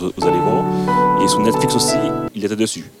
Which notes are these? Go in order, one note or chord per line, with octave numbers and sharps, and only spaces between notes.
D3 A4 A5
F#3
F#3
B3 B4 B5
B3
D3
B2 A4 A5
B3
E4 E5
B3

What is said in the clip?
vous allez voir. Et sur Netflix aussi, il était dessus.